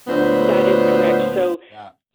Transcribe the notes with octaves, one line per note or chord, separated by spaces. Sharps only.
D2 A#2 F#3 B3 D4 C5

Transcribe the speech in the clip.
That is correct. So yeah